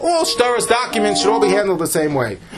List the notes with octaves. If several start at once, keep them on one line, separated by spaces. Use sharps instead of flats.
A#4 C#6
D4 D#5 F5 G5
C#4 A#4 F#5 G5 B5 C#6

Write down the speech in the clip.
All shtaris documents should all be handled the same way.